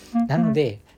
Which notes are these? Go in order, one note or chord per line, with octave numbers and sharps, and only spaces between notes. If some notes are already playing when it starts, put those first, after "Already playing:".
A#3
A#3
A3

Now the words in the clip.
なので